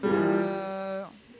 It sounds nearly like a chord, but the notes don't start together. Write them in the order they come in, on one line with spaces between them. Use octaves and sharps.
G3 G2 A#3 E3 F3